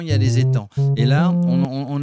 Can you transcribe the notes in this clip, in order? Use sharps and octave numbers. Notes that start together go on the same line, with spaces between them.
G#2
A#2
C3
C#3
C#3
F3